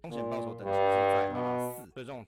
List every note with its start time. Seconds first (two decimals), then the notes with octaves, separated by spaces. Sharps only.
0.10 A#2
0.63 G2
1.30 B2